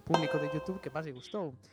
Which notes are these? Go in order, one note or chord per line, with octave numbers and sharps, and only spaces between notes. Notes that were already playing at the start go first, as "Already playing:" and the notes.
C5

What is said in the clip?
público de YouTube que máis lle gustou.